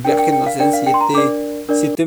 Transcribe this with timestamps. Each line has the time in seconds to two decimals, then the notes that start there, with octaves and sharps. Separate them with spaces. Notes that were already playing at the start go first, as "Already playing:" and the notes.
0.05 D4 A#4 D5 G5
0.19 G5
0.32 G5
0.46 F5
0.59 D4 A#4 D5 G5
0.73 F5
0.86 G5
0.94 C6
1.01 A#5
1.14 D4 A#4 D5 D6
1.69 D4 A#4 D5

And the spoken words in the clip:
viaje no sean siete, siete